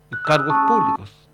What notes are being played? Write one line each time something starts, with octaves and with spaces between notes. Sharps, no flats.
F#6
E6
D#6
A3 C#4 G#4 A5 C#6